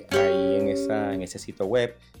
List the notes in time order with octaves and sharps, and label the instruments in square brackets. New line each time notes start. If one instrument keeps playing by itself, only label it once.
[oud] C#4 G4 C#5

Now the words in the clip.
Ahí en, esa, en ese sitio web